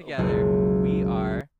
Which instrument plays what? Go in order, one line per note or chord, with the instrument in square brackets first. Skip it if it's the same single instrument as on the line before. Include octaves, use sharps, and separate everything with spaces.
[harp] F#1 C#2 B2 F#3